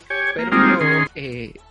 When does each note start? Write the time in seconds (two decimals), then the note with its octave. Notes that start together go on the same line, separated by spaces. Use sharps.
0.10 G4 C#5 G#5
0.38 A#3
0.52 G3 G#3 A#3 C4 D#4 F4
0.81 D#3 C#4 G#4 C6